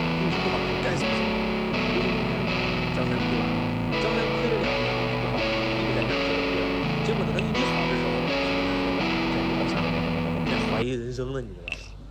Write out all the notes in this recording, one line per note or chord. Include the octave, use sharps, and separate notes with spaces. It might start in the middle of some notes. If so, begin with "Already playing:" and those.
Already playing: E2 E3 B3 A4
F#2 C#3 F#3 A3 F#4
F#3 A3 F#4 C#5
E2 B2 F#3 A3
E2 B2 F#3
A2 E3 B3
C#3 A3 E4 B4
B2 B3 A4 C#5
B2 A3 E4 C#5
F#3 C#4 A4 C#5
E2 C#3 A3
E3 B3 F#4 B4
F#3 C#4 A4 C#5
C#3 F#3 B3 E4
F#2 E3 B3
E2 B2 A3